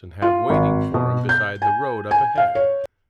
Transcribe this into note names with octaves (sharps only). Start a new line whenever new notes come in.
F4
G#1
B2
G6
G#5
G#5
F5
C#5